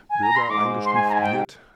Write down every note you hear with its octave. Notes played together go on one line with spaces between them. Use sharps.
G#5
A#5
C6
G#2 D6
C6
G#5
A#5
G#5
G5